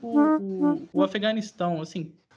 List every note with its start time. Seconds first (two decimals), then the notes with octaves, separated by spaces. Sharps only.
0.13 D4
0.24 D#4
0.60 D4
0.96 D4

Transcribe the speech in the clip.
o, o, Afeganistão, assim,